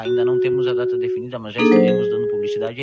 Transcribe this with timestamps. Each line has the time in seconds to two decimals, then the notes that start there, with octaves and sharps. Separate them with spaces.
0.05 F#4
1.58 A#3 D4 D#4 G#4 A4
1.72 F#3 C5
1.88 G#4